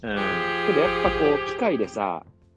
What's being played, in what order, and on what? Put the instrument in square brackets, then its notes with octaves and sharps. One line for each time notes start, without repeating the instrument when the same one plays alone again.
[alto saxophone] F3 [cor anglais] G4 [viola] G#4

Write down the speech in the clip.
うん。けどやっぱこう、機械でさ、